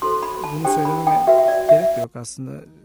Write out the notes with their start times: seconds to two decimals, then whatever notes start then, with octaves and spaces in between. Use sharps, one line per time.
0.02 F#4 A4 C5 C6
0.23 B5
0.44 A5
0.64 D4 G4 C5 G5
0.85 B5
1.07 G5
1.27 F#4 B4 E5
1.38 E5
1.48 D5
1.69 E5